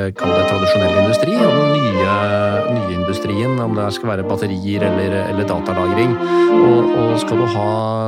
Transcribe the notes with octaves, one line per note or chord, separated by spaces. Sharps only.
D3 G3 C4 D#5
G3 A#3 D4
F3 A3 D4 D5
G3 D4 C5
D#5
D#3 A3 D4
D5
F3 A3 D4
C5
F3 C4 G4
D#3 A#3 D4
F3 A3 D4 D#4
D#4
G3 D4
F4
F3 C4
F4
F3 A3 D4
D#4
G3 D4
F4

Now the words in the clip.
kall det tradisjonell industri, og den nye, nye industrien. Om det skal være batterier eller, eller datalagring. Og, og, skal du ha,